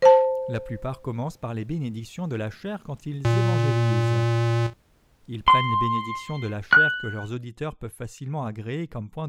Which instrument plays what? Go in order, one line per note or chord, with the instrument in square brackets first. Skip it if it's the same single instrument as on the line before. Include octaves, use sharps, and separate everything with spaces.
[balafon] C5 A5
[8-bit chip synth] A#2
[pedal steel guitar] C6
F#6